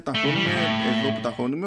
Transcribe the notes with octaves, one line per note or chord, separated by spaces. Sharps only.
A3
C#3
G3
G#2
A2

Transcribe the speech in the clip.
τα χώνουμε εδώ που τα χώνουμε